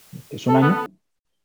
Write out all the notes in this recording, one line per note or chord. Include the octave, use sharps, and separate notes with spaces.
A4
B3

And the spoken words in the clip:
que es un año,